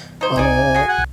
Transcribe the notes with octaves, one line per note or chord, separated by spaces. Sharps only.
D#4 C5
D#4 D5 G#5
F#4 G#4
F#5 G#5